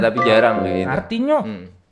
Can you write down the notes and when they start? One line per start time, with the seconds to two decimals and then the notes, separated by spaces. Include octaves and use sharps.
0.17 F4 C5 F5 D6 B6
0.56 F#2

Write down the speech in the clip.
tapi jarang kayak itu. Artinya Hmm.